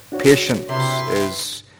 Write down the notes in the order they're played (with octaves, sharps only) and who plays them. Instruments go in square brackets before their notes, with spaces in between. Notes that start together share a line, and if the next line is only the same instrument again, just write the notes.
[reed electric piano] D4 F#4 C#5
[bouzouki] C3 E4 [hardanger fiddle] B4 C6